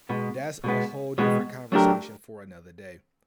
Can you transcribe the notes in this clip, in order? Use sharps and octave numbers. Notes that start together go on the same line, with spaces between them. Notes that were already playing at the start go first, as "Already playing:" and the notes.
B2 G#3 B3
B2 G#3 B3
B2 G#3 B3
F#3 A3 D4 G4 A#4